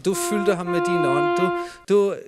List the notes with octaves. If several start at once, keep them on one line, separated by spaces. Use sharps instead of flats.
F4
F4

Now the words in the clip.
Du fyldte ham med din ånd. Du, du,